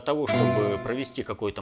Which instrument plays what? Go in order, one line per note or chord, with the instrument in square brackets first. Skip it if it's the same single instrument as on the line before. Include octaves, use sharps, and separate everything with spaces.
[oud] E4
[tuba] B2 [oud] F4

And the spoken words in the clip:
того, чтобы провести какой-то